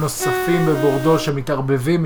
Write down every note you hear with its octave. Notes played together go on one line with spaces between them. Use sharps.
F#4
D#4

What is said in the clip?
נוספים בבורדו שמתערבבים